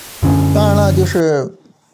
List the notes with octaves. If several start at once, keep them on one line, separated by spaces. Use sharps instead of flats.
F#2 D3 C#4